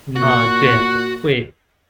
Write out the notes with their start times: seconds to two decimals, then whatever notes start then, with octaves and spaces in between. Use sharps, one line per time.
0.16 A#2 F#4 C#6 F#6